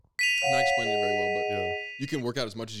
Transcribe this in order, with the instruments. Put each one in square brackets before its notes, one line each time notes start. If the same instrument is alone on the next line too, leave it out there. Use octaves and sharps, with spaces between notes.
[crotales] B6 D#7 F7
[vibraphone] C#5 F5 F#5
G#4 D#5 F#5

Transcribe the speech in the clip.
I'm not explaining it very well, but Yeah, you can work out as much as